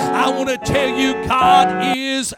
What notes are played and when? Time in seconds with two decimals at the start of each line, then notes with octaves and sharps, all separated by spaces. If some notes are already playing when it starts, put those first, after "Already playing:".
Already playing: B2 F#3 A3 C#4 F#4 G#5
0.60 F#2 C#3 F#3 A3
1.41 G#2 D#3 F#3 F#5